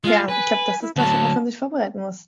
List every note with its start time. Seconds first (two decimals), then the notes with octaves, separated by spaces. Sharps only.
0.04 G#3 F4
0.28 B4 G#5
0.82 E4
0.96 D2 F#3 A5